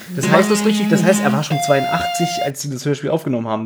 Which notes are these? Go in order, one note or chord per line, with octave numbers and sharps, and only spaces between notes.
G#3
F5